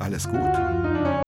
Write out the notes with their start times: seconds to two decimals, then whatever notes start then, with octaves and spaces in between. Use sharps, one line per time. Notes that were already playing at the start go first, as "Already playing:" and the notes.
Already playing: F#2 C#3
0.09 A#3
0.23 D3 F4
0.34 F#4
0.39 D2
0.45 F#4
0.54 F#2 F4
0.70 F3
0.84 F2 D#4
0.95 D4
1.00 C#3 C#4